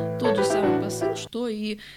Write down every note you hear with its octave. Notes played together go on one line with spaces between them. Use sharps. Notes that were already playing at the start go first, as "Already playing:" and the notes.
Already playing: A2 E3
A4 C#5
G4 B4
E4 G4
A2 E3 D4 F#4
E4 G4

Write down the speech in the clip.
тот же самый посыл, что и